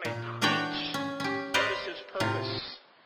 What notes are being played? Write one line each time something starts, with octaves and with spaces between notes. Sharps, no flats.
A#2
E3 D4 F#4 C#5 D5 G5
C#4
C#4 G4
B4 C5 D5 D#5 F5
A2 C3 F4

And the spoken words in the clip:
may preach. Notice his purpose.